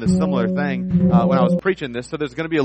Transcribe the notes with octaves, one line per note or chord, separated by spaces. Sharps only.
F#3
F3
F#3
F3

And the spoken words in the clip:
this similar thing uh, when I was preaching this, so there's going to be a